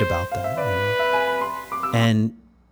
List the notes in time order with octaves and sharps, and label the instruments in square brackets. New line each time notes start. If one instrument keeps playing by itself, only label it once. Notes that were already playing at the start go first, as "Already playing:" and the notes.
Already playing: [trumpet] C5
[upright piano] F5
E5
[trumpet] B4 [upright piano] D5
[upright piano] E5
G#5
B5
C6
D6
E6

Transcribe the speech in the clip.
about that. You know, and